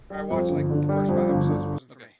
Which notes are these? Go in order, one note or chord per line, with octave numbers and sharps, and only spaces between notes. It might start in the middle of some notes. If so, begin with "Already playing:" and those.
G3
F2
G1
D3
G3
F2
G1
D3